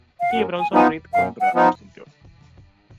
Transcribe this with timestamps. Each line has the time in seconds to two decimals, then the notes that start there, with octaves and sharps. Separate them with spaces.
0.20 F5
0.31 F#2 F#5
0.59 G#5
0.73 F3 B3 D#4 G#5
1.13 F#2 F5
1.41 F#5
1.54 F3 B3 D#4